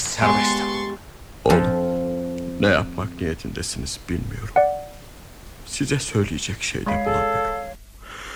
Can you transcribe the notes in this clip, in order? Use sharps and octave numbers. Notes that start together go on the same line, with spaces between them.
G#2 G#3 B3 G4 G#5 C6 C#6 A6
F2 F3 A4
D5 F#5
G#3 C#5 D#5 F5 B5
G#4 A4